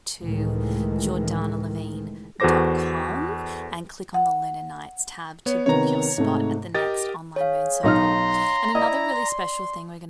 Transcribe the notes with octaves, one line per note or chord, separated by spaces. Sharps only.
C#2 A2 D#3 E3 G#3 A3
E2 F#4 A4 C5 D6 A#6
F#5
B3 C#5
C3 D#3 B3 C#5 A#5
G#2 C3 A3
G4 A#4 D#5 A6
G#4 C#5 F5
B1 D#4 A#5 C6 F6
E4 D5 D#5
C6